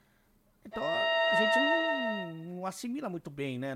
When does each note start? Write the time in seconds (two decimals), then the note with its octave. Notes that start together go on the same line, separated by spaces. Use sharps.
0.78 E5 A#5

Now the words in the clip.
Então a gente não, não assimila muito bem, né?